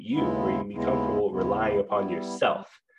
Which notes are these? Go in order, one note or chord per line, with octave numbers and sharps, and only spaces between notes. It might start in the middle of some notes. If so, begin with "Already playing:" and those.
D#2 C#3 G#3 B3 E4
D#2 C#3 G#3 B3 E4
D#2 C#3 G#3 B3 E4
G3 B3 E4
G3